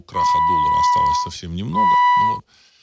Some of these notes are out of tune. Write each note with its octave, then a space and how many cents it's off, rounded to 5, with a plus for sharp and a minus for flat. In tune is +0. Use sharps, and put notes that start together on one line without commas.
B5 -5
B5 -5